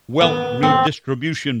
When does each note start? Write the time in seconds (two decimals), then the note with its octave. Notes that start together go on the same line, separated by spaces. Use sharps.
0.21 B3
0.63 C4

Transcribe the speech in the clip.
wealth redistribution